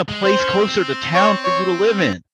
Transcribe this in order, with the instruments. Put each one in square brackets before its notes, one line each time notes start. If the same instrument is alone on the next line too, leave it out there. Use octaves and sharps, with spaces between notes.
[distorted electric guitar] G#3
[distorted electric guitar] C4 [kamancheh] C5
[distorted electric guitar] C#4
C4
[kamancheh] C#5
C#5